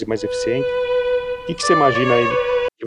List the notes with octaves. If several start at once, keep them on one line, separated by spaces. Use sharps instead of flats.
B4
D5
C#5
B4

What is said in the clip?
e mais eficientes. O que, que você imagina aí que